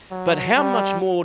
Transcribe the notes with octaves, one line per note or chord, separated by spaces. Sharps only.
F#3
G3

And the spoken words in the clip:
But how much more